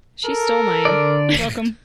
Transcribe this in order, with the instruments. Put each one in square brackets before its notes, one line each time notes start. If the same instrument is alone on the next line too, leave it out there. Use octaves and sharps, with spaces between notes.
[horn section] A4 A#4
[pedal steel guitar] D3 D5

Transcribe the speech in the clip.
She stole mine. Welcome.